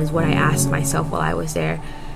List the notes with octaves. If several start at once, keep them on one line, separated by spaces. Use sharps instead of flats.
F#2 C#3 F#3 A3 C#4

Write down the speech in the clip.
Is what I asked myself while I was there.